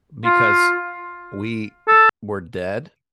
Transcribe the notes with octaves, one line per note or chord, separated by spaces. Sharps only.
F4
A4